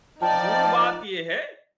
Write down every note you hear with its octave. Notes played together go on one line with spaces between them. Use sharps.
F3 D#4 D5 G5 A5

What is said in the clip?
मूल बात यह है